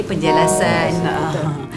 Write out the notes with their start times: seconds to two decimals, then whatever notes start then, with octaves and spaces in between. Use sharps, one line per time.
0.22 D#3 D#4 F#4
0.59 G#2
0.94 D#3